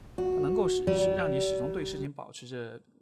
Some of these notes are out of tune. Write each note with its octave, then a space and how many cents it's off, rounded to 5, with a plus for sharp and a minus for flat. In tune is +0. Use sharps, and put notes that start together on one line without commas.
F#4 -5
G3 -40